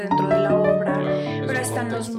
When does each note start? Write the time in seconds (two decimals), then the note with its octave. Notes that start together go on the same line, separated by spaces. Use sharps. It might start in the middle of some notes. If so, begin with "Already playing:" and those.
Already playing: F#3
0.11 D3 A#5
0.31 E5
0.50 F#3 D#5
0.64 D5
0.69 D#5
0.88 D3 C#5
1.07 D5
1.26 A2
1.64 A2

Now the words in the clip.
dentro de la obra, pero están los pues.